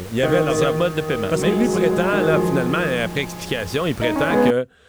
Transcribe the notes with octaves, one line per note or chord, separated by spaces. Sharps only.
D#3
D#3
F#3
G#3
F#3
G#3
F#3
G#3
F#3
G#3
F#3
G#3
D#3 F#3
F3 G#3
D#4
C#4
G#3 B3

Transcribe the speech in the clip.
là. Il y avait c'est l'argent. le mode de paiement. Parce Mais que lui c'est- prétend, là, finalement, après explication, il prétend que